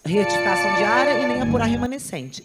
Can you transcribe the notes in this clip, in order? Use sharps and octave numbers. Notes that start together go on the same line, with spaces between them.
F4 D5 A5 C#7
G1 D#2 G#5